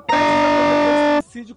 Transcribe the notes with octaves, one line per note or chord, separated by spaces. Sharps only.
D4 A#5